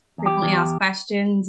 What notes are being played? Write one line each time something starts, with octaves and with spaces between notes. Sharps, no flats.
E2
G4
E2